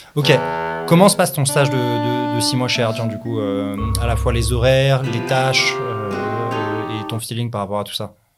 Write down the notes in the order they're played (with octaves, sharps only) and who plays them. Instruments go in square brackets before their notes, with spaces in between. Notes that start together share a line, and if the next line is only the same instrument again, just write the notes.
[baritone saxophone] E2
[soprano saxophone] D4
[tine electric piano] A#3 E5
C#4
C2 G2 A#4 C#6
[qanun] C3 F3 B3 B5
C5 E5 G5
G4 F5 A#5
G#3 C4 F#4
D#4 G4 A4 C#5